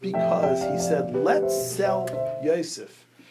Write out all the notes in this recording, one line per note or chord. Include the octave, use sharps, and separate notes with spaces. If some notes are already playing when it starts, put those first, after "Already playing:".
Already playing: C3
F3 A3 E5 G5
C3 E5 G5
D5 F5
F3 A3
D5 F5
D3
G4 B4
A3 G4
C5 E5
B2
G3 C5 E5
D3 C5 E5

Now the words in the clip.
because he said, let's sell Yosef